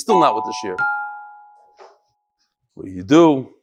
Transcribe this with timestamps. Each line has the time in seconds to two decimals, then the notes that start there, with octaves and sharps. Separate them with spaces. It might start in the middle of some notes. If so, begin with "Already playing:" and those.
0.09 F#5 A5 B5
0.78 G#5 F6